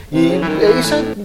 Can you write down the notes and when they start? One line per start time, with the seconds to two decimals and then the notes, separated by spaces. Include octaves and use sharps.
0.12 C3
0.30 C#3
0.42 E3
0.48 D#3
0.66 E3
0.85 A2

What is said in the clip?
E é- isso é